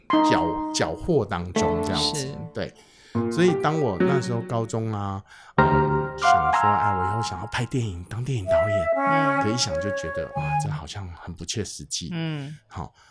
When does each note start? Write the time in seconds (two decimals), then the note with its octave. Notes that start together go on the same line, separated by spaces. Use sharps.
0.10 D#4 C6
1.56 D3 A3
3.15 A#2
3.48 G4
4.00 F#3
5.58 D2 G4 C5 A#5 F6
6.22 F5 F#5 C6 D6 F6
6.53 G#5 A#5 C6 E6 F6
8.46 E5
8.94 C#4
9.68 C#5
10.33 G#5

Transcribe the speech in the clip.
搅搅和当中这样子，对。所以当我那时候高中啊，嗯，想说，哎，我以后想要拍电影，当电影导演，嗯，可一想就觉得啊，这好像很不切实际，嗯，好，